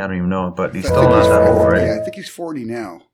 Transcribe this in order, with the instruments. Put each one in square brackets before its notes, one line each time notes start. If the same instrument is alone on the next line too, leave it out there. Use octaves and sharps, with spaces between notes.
[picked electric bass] F2 [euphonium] A2 [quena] B4 [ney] D#5